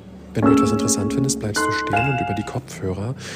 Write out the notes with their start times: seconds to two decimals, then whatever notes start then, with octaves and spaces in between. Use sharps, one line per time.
0.42 A3 A#3 C#4 G#4 E6
1.56 D#4 A4 C6 F#6
1.93 F5 G#5 E7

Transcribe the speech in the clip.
wenn du etwas interessant findest, bleibst du stehen und über die Kopfhörer